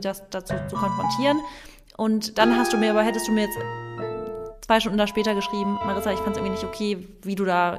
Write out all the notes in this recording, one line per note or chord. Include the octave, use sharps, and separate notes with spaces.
G1 C2 F2 C#5 E5
C3 A3 B5 D6
G#5
G#3 F4 G4 G#5 D#6 F6
A#5
A#2 E6
A4 E5 E6
F5 B5
E2 E4 A4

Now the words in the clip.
das dazu zu konfrontieren. Und dann hast du mir, aber hättest du mir jetzt zwei Stunden da später geschrieben, Marissa, ich fand es irgendwie nicht okay, wie du da